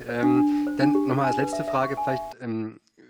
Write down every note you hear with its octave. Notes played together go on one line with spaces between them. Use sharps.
C5
D4
D4
D4
C5
D4
G4
C5
G#5
B4
E5
E5
C#6
G#5
E5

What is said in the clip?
Ähm, dann nochmal als letzte Frage vielleicht, ähm,